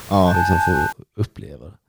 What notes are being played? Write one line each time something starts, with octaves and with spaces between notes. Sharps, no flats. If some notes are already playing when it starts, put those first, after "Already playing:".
G#5 A5 F#6 G6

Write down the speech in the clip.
Ja. Liksom få uppleva det.